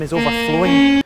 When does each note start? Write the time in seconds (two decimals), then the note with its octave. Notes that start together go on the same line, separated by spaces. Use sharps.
0.14 A#3
0.63 C#4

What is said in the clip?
is overflowing.